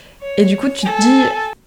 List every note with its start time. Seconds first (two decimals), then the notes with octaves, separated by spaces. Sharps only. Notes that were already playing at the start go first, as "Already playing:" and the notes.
0.22 C#5
0.81 A4 G#5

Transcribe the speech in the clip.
et du coup, tu te dis,